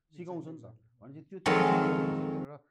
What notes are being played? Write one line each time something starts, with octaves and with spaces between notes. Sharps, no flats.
F2 D#3 F#3 G#3 A4 F5